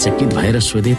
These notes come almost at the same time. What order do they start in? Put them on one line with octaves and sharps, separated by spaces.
G4 D#4 C#4 F#4 A3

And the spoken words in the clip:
चकित भएर सोधे